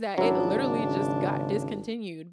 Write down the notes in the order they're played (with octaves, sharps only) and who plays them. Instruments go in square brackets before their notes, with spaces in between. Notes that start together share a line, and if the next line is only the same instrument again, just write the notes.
[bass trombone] G#1 [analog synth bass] C#3 [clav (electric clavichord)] F#3 E4 [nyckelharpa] D4